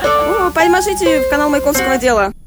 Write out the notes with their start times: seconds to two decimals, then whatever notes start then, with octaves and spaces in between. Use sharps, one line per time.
0.04 D4 A4 D5
0.60 G#5
1.06 C5
1.75 C4 F#4